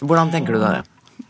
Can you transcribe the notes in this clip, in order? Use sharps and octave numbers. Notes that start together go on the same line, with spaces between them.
E3
F#3
F#3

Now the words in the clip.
Hvordan tenker du deg det?